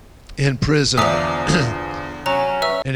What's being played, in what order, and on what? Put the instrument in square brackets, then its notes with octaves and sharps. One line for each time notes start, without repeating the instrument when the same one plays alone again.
[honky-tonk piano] E2 D#6 [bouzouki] D3 F3 [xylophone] E5 A#5 D6
[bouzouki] F#3 [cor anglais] C#4 [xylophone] A#5
[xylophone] B4 E5 E6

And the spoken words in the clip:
in prison. and